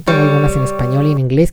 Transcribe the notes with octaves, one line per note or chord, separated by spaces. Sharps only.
G3 C#5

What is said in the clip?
Tengo algunas en español y en inglés.